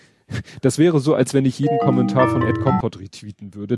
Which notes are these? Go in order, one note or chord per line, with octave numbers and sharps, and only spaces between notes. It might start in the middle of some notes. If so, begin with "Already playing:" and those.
A#4 F5
G3 D#4
F#2 A#2 E4 D5
G#2 A6
F#3 G3 A5 E6